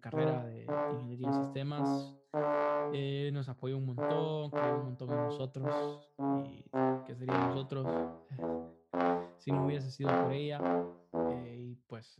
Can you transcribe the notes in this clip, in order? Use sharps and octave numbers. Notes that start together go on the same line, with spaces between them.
D#3
D3
C#3
C#3
D3
D3
D3
D3
D3
C#3
C3
F#2
E2
E2
F2
F#2
F2
F2
E2